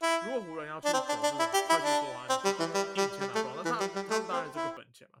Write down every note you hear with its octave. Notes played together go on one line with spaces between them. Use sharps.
E4
D4
C4
D4
D4
E4
G4
E4
D4
C4
G3
E3
G3
G3
G3
A3
E3
G3
G3
A3
C4
E4